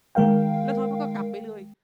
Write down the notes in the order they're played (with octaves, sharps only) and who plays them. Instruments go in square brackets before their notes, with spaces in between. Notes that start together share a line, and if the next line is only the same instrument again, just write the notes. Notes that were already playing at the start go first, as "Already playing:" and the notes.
[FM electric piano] D#3 G#3 A#4 F5 G5